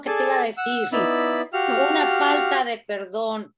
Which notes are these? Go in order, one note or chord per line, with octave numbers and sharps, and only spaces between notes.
G#4 A4 D5 G#5
F#5 E6
B3 D#4 E4 D5 E5 B5
F#4 G4 F5 F6